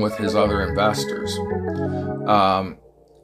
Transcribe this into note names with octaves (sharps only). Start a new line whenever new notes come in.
C#5 E5
A3
A4 C#5
A4
D#2 G#4 B4
C#3
G#3 G#4 B4
F#2
F#2 F#4 A4
E4 G#4
C#3
D#4 F#4
G#3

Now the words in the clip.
with his other investors. Um,